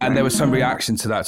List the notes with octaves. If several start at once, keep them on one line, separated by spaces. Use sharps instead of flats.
A#3 F4
G#3 D#4
D#3
C#3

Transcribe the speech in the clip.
And there was some reaction to that.